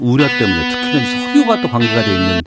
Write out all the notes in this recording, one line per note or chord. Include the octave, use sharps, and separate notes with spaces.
B3
A3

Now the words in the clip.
우려 때문에 특히나 석유가 또 관계가 돼 있는